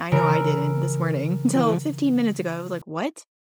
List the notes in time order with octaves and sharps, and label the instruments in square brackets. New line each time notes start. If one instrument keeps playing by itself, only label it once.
[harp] C#3 E3 A#4 D7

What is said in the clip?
I know I didn't this morning until mm-hmm. 15 minutes ago. I was like, what?